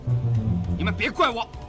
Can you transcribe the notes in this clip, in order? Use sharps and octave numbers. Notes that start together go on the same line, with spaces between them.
B2
A#2
A2
F2
F2
F2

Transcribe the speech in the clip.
你们别怪我。